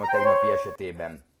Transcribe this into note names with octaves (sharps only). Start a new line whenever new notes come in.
A#5
G5
C5
C6
C#5